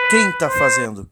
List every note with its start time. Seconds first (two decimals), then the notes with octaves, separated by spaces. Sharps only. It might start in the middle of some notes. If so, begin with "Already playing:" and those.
Already playing: B4
0.45 C5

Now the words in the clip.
Quem tá fazendo?